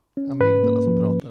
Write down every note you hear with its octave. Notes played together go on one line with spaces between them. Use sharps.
C#4
G#2 B4
A#3
F3